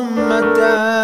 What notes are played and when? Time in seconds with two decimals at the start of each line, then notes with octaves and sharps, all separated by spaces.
0.16 D4 A#4 B4
0.42 A3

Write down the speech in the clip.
أمة